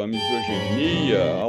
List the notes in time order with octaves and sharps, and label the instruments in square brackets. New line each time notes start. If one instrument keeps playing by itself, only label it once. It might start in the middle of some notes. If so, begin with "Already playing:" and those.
[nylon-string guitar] G#4 [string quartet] G5 A5
[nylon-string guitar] G#2 D4 C5 [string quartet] C#4 B5
[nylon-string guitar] F#2 C3 E3 [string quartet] D#4 D5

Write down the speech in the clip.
a misoginia, a